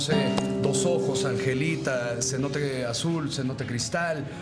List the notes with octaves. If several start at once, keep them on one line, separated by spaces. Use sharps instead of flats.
C3 G3 C#4 E5 A#5